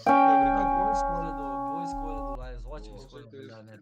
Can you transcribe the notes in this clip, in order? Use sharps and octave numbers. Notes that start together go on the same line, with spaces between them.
C#4 G5